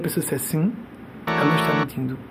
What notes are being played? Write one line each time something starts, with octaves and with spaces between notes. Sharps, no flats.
E3 A3 F#4 A#4 C#5 D5